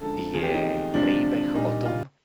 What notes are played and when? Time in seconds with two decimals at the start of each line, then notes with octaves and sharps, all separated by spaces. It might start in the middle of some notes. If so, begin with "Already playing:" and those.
Already playing: F#2 D3 F3 G#3 A4
0.34 E2 C3 F3 A3 G#4
0.43 G4
0.54 D#4
0.94 C3 F3 G#3 D4
1.54 A#2 G3 D#4
1.86 F4